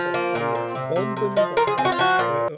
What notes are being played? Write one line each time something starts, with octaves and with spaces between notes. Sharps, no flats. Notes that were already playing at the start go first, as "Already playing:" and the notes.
Already playing: F3
A#3
A#2
C4
C3
C3
C3
F3 D#5
F3 A#4
G#4
C4 G#4
F#4
F4
F3 F#4
A#2